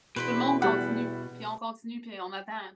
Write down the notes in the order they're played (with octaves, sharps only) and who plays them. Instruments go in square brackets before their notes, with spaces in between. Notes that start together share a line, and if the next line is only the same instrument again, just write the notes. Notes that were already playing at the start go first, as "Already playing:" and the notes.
[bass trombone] E2 [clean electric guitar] B2 [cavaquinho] B4 C5 B5
[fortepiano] G3 F#5 [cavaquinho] E4